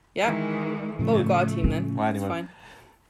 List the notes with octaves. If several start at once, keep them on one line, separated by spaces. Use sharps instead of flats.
D#3 E3 G#3
A2 C#3 F3 A3
C#4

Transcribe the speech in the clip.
Yep. Well, Yeah. we've got our team then. Well, That's anyway. fine.